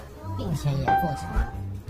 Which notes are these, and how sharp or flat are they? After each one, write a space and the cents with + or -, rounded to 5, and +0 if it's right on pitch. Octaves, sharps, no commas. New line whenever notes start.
G5 -5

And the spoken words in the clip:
并且也做成了，